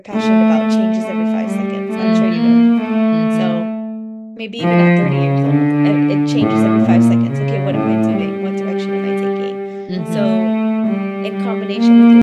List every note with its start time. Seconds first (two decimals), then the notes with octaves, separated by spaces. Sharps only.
0.13 A3
0.58 A3
1.03 A3
1.47 G3
1.91 A3
2.36 A#3
2.82 A3
4.60 F3
5.05 C#3
5.51 D3
6.39 A2
6.84 A#2
7.29 C#3
7.73 A2
8.19 G3
9.98 A3
10.87 G3
11.33 G3
11.76 A#3